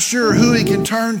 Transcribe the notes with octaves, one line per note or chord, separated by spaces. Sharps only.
D4
E2 C3 D#3 F#3 A3 D#4
F#4
G4